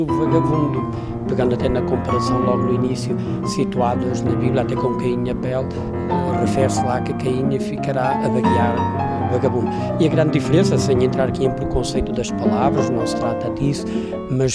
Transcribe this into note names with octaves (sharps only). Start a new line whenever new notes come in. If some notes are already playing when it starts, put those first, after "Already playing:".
E2 B5
C3
B5
D#3
C6
E2
A#2 C6
A#1
A#2
G3
F1
F2
F3
F2
A#1 C#6
C4
G3
A#2
B2
B2
F#3
C2
G3 C6
G3
F#2
C4
A#2
C2
A#2
A#2
B3 B5
F#3
B3
D2
F1
F2
F1
F2
F3 A5
G#1
F5
G#2
F5
G#1
D#2 G5
F3
D#2
D#2
G#3
G#3
C#3
C#3
G#5
A3 A5
A3
F#2 A#5
F#2
G1 A#5
C#3
G#5
G1
G5
G1
F#3 A5
F#3
G#5
B1 D#5
B1 D5
C3
C3
C3
G3
B1
B1
F3
B1
C#3 C5
E3
C#3
G#3
G#3
G2
G#3
E3
A#3 C5
D4
C5
A#3
C5
D4
E2
F#3
A3
F#3
C#5